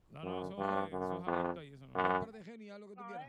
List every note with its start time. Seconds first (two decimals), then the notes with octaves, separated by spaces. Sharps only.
0.23 F#2
0.58 G2
0.92 F#2
1.27 F2
1.95 F#2